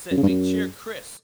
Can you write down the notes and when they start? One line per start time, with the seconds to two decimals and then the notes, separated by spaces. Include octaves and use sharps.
0.11 F#2
0.17 C#3
0.23 G2
0.29 F#2